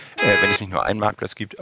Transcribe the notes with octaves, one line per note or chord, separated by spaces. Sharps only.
E4 G#4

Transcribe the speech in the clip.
äh, wenn es nicht nur einen Marktplatz gibt.